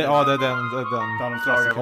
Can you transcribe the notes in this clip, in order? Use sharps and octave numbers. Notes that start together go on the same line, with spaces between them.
D#6
C6
F6
D#6
C#6
A#5
A#5
F#6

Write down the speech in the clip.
ja, det är den. Det den Där de klagar klassikern.